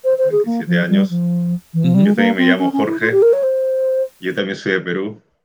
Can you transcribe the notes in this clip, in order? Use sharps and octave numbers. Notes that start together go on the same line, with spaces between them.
C5
C5
G#4
A#3
F3
G3
F3
E3
F3
G3
G#3
A#3
C4
C#4
C#4
E4
F4
G4
A#4
C#5
C5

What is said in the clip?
37 años. Ujú. Yo también me llamo Jorge. Yo también soy de Perú.